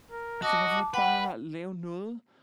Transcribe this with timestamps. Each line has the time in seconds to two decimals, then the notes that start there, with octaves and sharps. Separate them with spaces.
0.11 A#4
0.42 F#4 D#5 A5 D6
0.94 B4 F#5 G5 B5